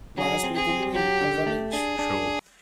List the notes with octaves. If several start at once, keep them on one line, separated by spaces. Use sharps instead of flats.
F#3 G#4
C4
G#4
C4
F#3 G4
D3
A3
D4 G#4
D4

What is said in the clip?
Mas pretendo ir novamente. Show.